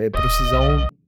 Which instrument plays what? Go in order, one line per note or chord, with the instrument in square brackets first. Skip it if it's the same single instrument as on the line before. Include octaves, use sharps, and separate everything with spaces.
[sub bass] D#1 [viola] D#5
[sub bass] B1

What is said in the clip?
É precisão